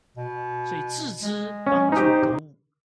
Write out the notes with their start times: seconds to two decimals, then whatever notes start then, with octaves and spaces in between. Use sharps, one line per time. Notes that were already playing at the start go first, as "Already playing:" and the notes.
0.17 B2
1.22 G#3
1.67 C#4
1.92 D#4 G4 C5